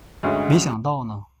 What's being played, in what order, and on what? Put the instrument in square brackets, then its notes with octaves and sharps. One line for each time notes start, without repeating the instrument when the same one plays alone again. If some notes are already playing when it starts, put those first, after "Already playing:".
[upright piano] D2 D3 G#3 C#4 F#4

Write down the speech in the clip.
没想到呢，